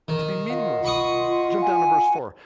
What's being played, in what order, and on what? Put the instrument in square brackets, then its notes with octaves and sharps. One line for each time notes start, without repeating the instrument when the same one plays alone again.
[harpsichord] D#3
[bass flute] F4 [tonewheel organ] D#5 F5 F#5
[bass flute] F4 [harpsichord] B5 C#6 D#6
[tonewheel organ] F#5 [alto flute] G#5